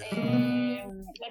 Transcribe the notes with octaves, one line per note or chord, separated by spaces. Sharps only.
G3
A#3
C#3
B2
B3